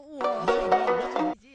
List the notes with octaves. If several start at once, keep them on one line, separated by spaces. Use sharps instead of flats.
F#3 D5
F#4 A#4 C#5
D#5 F#5
B3 F#4
D#4 F5